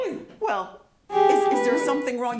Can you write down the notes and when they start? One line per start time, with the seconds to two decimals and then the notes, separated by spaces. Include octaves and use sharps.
1.12 G4 G#4
1.53 B4